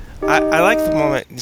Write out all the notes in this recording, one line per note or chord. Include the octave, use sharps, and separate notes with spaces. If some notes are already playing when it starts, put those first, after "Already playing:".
D#4 G4